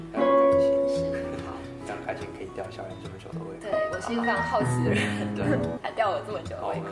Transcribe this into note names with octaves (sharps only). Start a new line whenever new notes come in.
C#4 F4 B4 C#5
D#5
F#6
A#3
A#6
A#5
B2
G#2
A#1
E2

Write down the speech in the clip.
非常开心，是好， 非常开心可以吊小人这么久的胃口。对我是一个非常好奇的人，对，还吊了这么久的好，我胃口。